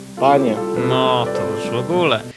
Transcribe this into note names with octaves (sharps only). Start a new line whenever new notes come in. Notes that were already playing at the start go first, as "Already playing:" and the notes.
Already playing: C3 G3
C3 F4 A4
E4 G4
G3
F4 A4
C3 B4
A4
G4 B4
G3
D5
C3 A4 C5
G3
B2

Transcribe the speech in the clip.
panie. No, to już w ogóle.